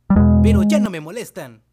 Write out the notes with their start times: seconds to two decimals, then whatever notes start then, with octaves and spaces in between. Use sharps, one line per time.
0.10 G3
0.16 E2 B2 G#3